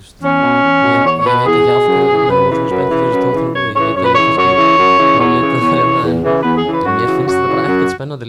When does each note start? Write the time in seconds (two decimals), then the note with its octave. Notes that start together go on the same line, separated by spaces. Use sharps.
0.21 E2 C#4
0.42 B2
0.63 E2
0.83 B2
1.04 E2 C#5
1.18 C#5
1.24 B2 B4
1.46 E2 G#4
1.66 B2
1.88 F#2
2.07 C#3 E3
2.28 F#2 B4
2.49 C#3 E3 B4
2.69 F#2
2.90 C#3 E3
3.11 F#2
3.32 C#3 E3
3.53 F#2 C#5
3.73 C#3 E3 C#5
3.94 F#2 C#5
4.03 B4
4.12 C#3 E3 C#5
4.36 F#2 C#5
4.56 C#3 E3
4.77 F#2
4.98 C#3 E3
5.19 E2 C#5
5.39 C#3 E3
5.60 E2
5.81 C#3 E3
6.02 E2
6.22 C#3 E3
6.42 E2 B4
6.56 G#4
6.64 C#3 E3 B4
6.84 F#2 F#4
7.05 C#3 E3
7.25 F#2 F#4
7.46 C#3 E3
7.67 F#2